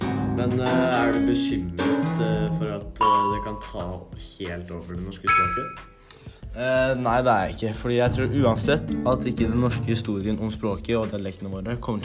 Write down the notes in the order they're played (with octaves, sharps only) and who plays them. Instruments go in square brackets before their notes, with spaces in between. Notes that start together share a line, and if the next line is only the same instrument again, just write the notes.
[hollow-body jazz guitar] D2 G#2 C3 F#3 F#4 G4
E2 F3 C4 D#4 B4 A5
C#4 G#4 D#5
C#4
C#4 D4 A4 A#4 C5 C#5
D#3 E3
[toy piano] B5 C#6
[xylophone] E6 G#6 C#7 D#7
[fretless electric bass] D2 G#2 C3
A1 D2 G#2 G3
G#1 D#3 G#3 A#3
C#2 G#3 A3 D4
D#2 D#3 G#3 A#3
G2 A#2 D3